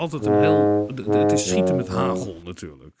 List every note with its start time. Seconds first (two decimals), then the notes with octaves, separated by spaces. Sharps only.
0.22 G#2
1.06 G#2
1.47 F#2
1.89 F#2